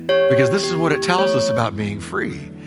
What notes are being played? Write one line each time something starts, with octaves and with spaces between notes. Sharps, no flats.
G4 C#5
G4
G4
G4
A3 C#5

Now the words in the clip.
because this is what it tells us about being free.